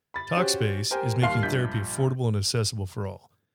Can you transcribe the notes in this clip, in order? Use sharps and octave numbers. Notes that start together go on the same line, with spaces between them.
B5 A6
C#4 F#4 G4 C5
G4 A#4 C5 G5 G#5
D#2 G3 F5 C6
A#1 G2 G6 B6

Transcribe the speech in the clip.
Talkspace is making therapy affordable and accessible for all.